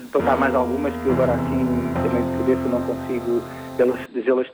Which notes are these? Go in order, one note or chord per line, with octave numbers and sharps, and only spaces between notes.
E2 E3 A#3
F1 E2 C3 E3
F2 C3 F3 C4